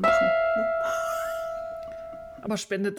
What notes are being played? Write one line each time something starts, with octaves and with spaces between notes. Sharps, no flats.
E5 F5